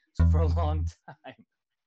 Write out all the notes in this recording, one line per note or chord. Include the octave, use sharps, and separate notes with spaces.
E2